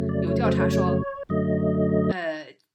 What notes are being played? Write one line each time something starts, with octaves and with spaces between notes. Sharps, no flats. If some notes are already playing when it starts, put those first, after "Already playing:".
Already playing: F2 C#3 F#3 A3
D5
C#5
C5
C#5
F#2 D3 F#3 A3 D#5